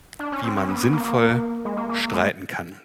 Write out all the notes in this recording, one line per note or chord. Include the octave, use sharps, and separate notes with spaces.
D4
C#4
C4
C#4
B3
A#3
B3
A#3
A#3
G#3
A#3
A#3
G#3